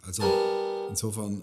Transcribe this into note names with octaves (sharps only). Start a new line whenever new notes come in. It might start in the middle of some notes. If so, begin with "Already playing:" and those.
G3 B3 A#4 G#5 A5 D#6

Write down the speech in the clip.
Also insofern,